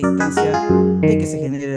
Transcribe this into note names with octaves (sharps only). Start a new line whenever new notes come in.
F#2 A#4 D5
G#4 B4
G#3 F#4 A#4
F4 G#4
F#2
D#3